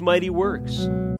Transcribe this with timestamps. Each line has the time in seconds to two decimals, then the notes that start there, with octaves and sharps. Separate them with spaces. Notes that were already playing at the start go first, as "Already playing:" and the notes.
Already playing: G#2
0.10 G#3
0.27 C#2
0.43 B3
0.60 B2
0.76 C#2 F#3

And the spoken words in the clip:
mighty works?